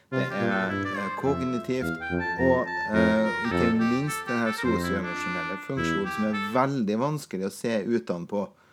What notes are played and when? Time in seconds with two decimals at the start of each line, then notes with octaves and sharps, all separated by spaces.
0.12 C3 F4
0.31 G4
0.40 A#2
0.50 A4
0.68 G2 E4
0.85 D5
0.97 C5
1.25 F2 E5
1.82 E2 F5
2.01 G5
2.10 F2
2.20 A5
2.38 F2 A#5
2.67 A5
2.94 F2 A#4
3.23 A#4
3.45 G4
3.51 F2 A4
3.80 G4
4.08 A4
4.27 G4
4.46 A4
4.57 A#4
4.65 F2 C5
4.83 E4
5.02 D4
5.77 E2 E4
6.05 G4
6.34 A4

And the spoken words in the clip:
det er eh, kognitivt. Og eh, ikke minst den sosioemosjonelle funksjonen, som er veldig vanskelig å se utenpå.